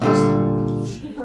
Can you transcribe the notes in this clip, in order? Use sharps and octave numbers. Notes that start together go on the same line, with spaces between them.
A#2 D3 G3